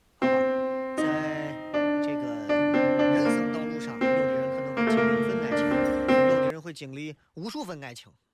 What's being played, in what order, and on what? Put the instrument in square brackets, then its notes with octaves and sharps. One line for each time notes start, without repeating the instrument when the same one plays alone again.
[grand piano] C4
D#4
D4
D4
C4
D4
A#3
C4
A#3
A3
A#3
D4
C4
C4